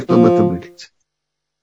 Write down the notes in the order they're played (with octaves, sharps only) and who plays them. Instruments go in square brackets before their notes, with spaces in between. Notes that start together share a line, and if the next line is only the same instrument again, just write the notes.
[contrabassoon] F3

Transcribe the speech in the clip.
чтобы это вылить.